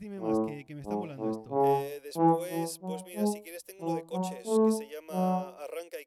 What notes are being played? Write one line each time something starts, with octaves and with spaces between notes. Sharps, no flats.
A2
G#2
A2
C#3
E3
E3
F#3
G#3
E3
F#3
A3
F#3